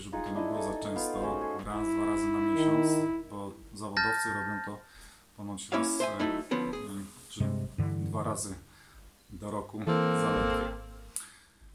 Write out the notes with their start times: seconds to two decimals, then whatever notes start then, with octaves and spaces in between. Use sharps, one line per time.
0.12 D#4 F4 G#4 F#5
0.35 D4 E4 D#5 E5
0.54 D#4 A4 G#5
0.96 B3 F4 F5 G5
1.20 G#3 C#4 F#4 C5
1.41 F#4 G#4 A4
1.74 E4
2.56 D#3
3.97 A5 F6 G6 A6 A#6
5.72 A#3 C#4 E4 C#5 E5 F5
6.00 C5 E5 G#5
6.19 F#3 A3 D#4 E4
6.51 D3 F3 B3 C#4
6.73 G#4
7.40 G2 C3 G#3
7.78 G2 D3 E3
9.87 E3 A#3 C4 A4
10.36 G#1